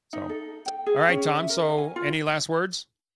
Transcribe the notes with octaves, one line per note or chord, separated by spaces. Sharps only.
D#4
A4
G5
G#4
C#4
E5
A#4
G#5
F4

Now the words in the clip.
So, all right, Tom. So, any last words?